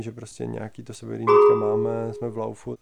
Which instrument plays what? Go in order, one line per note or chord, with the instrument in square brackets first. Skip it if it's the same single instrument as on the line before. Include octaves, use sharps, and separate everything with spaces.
[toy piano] F#4 G#4 A#5 B5 D#6